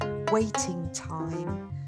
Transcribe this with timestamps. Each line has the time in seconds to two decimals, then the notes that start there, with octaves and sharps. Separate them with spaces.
0.01 G#3 F4
0.27 E4
0.54 C4 C#4
1.20 E3
1.33 F3
1.47 G3